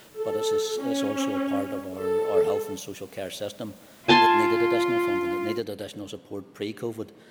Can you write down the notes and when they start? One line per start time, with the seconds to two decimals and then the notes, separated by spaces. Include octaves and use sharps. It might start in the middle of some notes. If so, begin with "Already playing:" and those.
0.18 A4
0.80 C#4
1.98 A4
4.08 F4 G#5 A5 C6